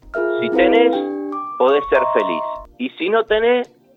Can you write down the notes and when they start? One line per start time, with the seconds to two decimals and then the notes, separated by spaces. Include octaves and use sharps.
0.14 F4 G#4 A#4 E5 F6
0.52 C4 E4 A4 B4 F5
0.93 D4 G4 G5
1.32 D6
1.69 C#6
1.95 D#5 E5 A#5 C6 C#6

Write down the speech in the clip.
si tenés, podés ser feliz. Y si no tenés,